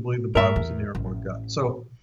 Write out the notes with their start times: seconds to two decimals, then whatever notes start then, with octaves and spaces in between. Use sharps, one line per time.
0.35 G2 A#4 E5
0.56 E2
0.95 A1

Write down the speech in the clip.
believe the Bible's the inerrant word of God. So,